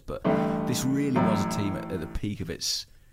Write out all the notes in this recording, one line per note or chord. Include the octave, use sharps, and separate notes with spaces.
A1 G2 D3 A3
A1 A2 F#3